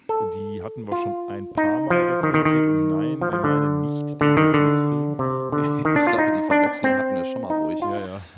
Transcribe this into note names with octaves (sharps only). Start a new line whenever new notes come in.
A4
F4
D#4
F3
D#3
D#3
D#3
F3
F3
D3
D3
D#3
D3
C3
D3
D#3
D4
F4
D#4
D4
C4
D#4
F4